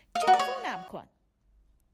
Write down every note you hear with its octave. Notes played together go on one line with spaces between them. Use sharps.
F5
D#5
F#4
D5
C#5